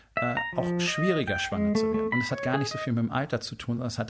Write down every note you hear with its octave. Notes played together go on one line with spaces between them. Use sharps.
E5
A#5
F3
D#5
G5
G#3
A3
A3
B5
C#5
G#4
D#5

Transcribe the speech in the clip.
äh, auch schwieriger, schwanger zu werden. Und es hat gar nicht so viel mit dem Alter zu tun, sondern es hat